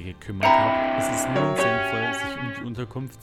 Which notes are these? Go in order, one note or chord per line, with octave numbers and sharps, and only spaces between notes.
C3 E3 C5 E5 G5 A#5 B5 C#7
F#3 A#4 C#5
C#4 F#4 G4 C#5